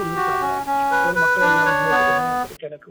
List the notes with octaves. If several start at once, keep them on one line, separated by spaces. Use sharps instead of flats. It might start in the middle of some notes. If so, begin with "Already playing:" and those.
Already playing: G4
F#4
C#4
C#4
B4
B4
D4
C#5
B3